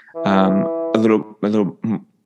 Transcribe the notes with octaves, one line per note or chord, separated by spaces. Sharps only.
E3